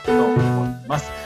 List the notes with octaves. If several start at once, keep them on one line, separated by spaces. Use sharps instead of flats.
B3 A4
B2